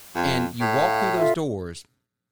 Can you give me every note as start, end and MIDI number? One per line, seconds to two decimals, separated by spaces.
0.15 0.47 41
0.60 1.28 45
0.78 1.02 76
0.78 1.02 77
1.17 1.32 65
1.17 1.32 69
1.17 1.32 76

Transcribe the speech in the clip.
and you walk through those doors,